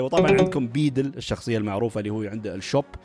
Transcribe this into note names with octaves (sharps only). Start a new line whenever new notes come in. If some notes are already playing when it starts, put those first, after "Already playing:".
F#3
G3
F#3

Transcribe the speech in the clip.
وطبعا عندكم Beedle الشخصية المعروفة اللي هو عنده ال shop